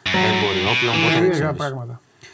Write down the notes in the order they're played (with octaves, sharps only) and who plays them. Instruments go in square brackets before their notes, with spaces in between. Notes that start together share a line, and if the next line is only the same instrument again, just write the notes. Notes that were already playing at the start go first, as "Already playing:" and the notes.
[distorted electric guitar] F#2
[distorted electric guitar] G2 [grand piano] F#3
[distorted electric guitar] A2
G2
B2
[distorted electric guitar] D3 [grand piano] E3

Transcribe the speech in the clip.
έμποροι όπλων, ποτέ δεν ξέρεις. πράγματα.